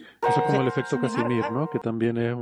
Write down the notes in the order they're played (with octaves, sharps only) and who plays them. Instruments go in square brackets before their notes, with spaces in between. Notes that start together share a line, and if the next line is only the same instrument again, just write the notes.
[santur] A#4 C5 F#5 G#5